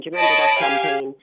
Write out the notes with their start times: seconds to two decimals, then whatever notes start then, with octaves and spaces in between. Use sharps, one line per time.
0.17 C#5 D#5 A5 B5 D7
0.59 G4 F5 G#5